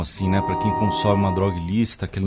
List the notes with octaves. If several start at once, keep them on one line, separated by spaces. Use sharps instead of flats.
E2 D3 F#4 G4 D#5 A#5